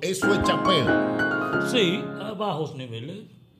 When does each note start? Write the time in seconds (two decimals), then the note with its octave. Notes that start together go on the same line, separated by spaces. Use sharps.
0.22 A#2 G#3 C4 D#4 F6
0.44 C6
0.65 C#6
0.87 A#2 G#3 C4 D#4 F#6
1.19 F#6
1.31 F6
1.41 D#6
1.53 C#3 F3 G#3 F6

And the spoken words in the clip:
¿Eso es chapeo? Sí, a bajos niveles.